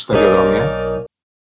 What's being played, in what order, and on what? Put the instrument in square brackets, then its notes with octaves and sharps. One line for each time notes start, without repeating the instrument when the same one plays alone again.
[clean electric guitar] B1 D#4 [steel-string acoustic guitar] A#3 C#4 [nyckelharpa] A#4 D5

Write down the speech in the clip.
σταδιοδρομία.